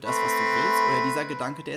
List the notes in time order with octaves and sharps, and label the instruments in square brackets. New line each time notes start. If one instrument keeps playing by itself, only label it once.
[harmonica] A3 C4 B4